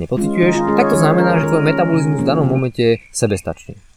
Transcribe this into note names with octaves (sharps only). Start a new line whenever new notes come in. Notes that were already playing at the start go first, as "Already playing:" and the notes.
G#3 C#4 F4
D#3 D#4
F4
G#3 C#4 G#4
C#5
D#3 C#5
C#4 A#4
A#4
D#3 A#4
C#4
C#3
F3 A#3 C#4
C#3